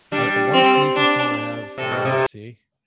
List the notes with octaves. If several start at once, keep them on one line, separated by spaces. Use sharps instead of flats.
G3 D4
C4
D4
C3 A4
B2
C3